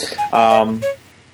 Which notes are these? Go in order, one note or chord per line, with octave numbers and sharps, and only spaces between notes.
G#5
G#5
D#5
C#5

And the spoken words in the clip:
Um,